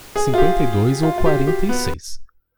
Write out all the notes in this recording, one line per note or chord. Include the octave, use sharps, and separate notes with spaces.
G#4
F4
G4
F4
F4
G4
G4
B3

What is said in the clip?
52 ou 46?